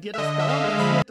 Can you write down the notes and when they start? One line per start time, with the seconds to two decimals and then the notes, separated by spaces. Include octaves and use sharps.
0.14 E5
0.18 D3 D#5
0.34 D3
0.39 E5
0.49 D3 F5
0.64 G#3
0.79 F3 B5